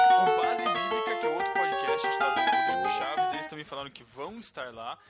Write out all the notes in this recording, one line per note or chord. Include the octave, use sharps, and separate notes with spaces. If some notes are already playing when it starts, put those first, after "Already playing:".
Already playing: A#4 F#5
F#4
A4
F4
F4
D#5
C#5 E5
A4
F4
A#4
G4
G4
C#5
A#4
G4
G#4 F5
E4 G5
G#5
E4 G5
C5
G#4
E4
F#4
D#4